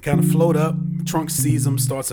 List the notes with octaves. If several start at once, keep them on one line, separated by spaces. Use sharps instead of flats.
D3 F3
C3
B2 D3